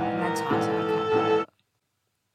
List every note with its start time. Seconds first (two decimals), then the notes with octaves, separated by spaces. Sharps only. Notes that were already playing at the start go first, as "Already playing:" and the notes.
Already playing: A#1 G#2 E3
0.19 A#4
0.50 A#1 G#2 E3 A4
1.11 A#1 G#2 E3